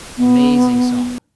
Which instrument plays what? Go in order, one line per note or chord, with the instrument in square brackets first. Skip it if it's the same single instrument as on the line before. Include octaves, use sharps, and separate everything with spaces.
[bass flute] B3